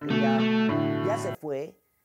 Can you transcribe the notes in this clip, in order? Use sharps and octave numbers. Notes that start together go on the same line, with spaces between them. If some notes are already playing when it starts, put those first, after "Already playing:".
D3
B2 A3
A3
A2 D3